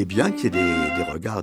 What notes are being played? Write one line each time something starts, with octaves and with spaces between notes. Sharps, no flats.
D4
C4 F5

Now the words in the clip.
est bien qu'il y ait des, regards